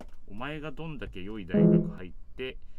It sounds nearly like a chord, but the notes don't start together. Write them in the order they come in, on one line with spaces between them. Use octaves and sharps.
G#3 E3 F3